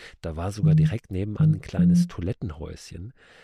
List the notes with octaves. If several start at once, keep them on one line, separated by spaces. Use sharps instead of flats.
D#3
D#3
F3